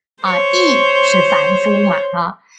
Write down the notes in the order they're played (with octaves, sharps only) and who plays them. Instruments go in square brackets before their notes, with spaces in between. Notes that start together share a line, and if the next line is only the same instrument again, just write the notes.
[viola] C5 [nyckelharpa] C#5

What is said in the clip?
啊，异是凡夫嘛哈。